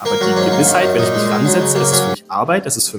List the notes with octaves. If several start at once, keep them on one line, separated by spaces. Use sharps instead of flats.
A#3 A#4
F#3 F#4
G#2 C#4
A#3
D#3
F#2
A#2 D#4
G#3
G#3
F#3
C#3
A#3
F#3 C#4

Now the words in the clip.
Aber die Gewissheit, wenn ich mich ransetze, es ist für mich Arbeit, es ist für